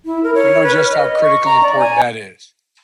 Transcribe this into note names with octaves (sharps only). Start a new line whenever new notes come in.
E4
A#4
C#5
B4
F6
D#5
C#6
A#5
D5
G#5